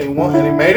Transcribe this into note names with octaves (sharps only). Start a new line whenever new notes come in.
D3
E4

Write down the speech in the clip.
he won, and he made